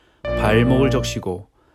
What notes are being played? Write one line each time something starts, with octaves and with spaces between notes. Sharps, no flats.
A#1 A#2 D5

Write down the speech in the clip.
발목을 적시고